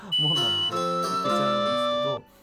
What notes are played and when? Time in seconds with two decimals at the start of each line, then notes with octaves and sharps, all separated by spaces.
0.12 F#7
0.35 D#3 F4 E5
0.72 F2 C4 E6
1.03 F#2 G4 E5
1.25 G#2 F4 D5
1.66 B2